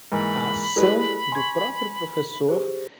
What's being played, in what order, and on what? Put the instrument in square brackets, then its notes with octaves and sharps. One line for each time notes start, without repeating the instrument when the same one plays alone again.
[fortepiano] G#2 E3 A#3 [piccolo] B5
[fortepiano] G#3 A3 B4 [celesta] E4 G4 D5
[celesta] G#5 G#6 [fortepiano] C6 C#6
[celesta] G4 G#4 C5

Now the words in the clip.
a ação do próprio professor